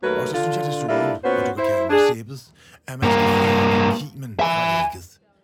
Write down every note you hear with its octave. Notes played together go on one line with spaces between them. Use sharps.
D#2 F#3 A3 A#4 B4
D3 F4
G3 A#3 D4 E4 F4 A4
A#2 B3 C#4 F#4 C5
E4 C5
D4 G#4
G2 A#3
E5 G#5